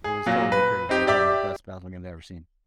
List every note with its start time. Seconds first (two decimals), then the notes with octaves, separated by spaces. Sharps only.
0.04 G#4
0.26 A#2 F#3 F4
0.52 B4
0.89 C4 D#4 G4
1.07 G4 D5 E5 D6